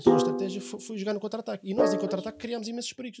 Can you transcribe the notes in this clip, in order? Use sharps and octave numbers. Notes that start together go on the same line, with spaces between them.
B3 F4 G4 G#4 A#5
D4 A4 C#5 D#5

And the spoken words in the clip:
Então a estratégia foi, foi jogar no contra-ataque. E nós em contra-ataque criámos imensos perigos.